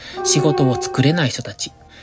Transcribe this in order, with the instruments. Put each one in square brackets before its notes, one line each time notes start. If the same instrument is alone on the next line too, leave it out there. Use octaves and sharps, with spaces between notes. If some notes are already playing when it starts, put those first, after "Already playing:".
[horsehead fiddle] F#4 [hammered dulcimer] G4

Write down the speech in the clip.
仕事を作れない人たち。